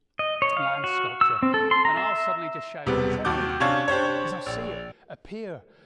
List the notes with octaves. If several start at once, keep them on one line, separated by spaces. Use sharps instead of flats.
D#5
C#5
F5
F#4
E6
C4
A4
C6
A#5
E5
E1 C3 G3 B3
D#2 F#4 A5 D6 G6
C3 C#4 D4 F5 C#6 G#6
D4 G4 C5 C#5
A#1